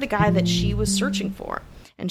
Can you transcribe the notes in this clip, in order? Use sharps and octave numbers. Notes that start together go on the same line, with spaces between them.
E3
A2 F3
A#1
G3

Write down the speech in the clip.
the guy that she was searching for and